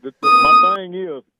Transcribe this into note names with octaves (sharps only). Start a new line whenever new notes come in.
D#6